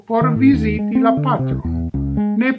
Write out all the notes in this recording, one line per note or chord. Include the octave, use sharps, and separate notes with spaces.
D#3
A2
D#2
G#3
C4
D3
C3
C2
E2
C#2
G#3